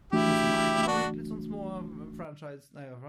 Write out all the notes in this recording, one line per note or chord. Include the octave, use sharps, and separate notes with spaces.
E3 A3 D4 E4 F#4 G4
E4
D4 F#4